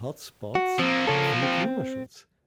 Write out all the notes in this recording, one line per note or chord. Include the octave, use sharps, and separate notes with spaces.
F#4
F3 A#3 C4
C#3 C#4 A4
C4